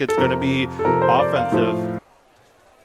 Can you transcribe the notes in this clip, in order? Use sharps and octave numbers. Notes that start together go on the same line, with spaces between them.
A4
F2 C3 F3 A#4
A4
F2 C3 F3 A#4
C5
D5
F5
A2 F3